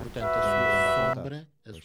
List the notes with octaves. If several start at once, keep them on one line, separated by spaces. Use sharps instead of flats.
F#4 B4 E5